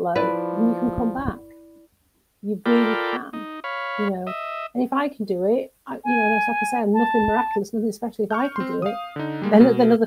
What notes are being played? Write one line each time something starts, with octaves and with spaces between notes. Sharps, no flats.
F3 E4 B4 D5
F4 A4 A#4 D5 G5 B5
D#4
C#5 F5 B5
D#5 E5
G#5
A5
C#6 F6 G6
C4 C6
F5 D#6
D3 D#4
G3 G#3 A#3
B2